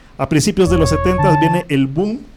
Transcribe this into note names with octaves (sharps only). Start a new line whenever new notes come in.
E1 C#5
D3 A5